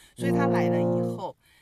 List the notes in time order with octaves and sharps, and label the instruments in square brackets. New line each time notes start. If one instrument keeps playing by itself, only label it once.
[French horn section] A#2 F3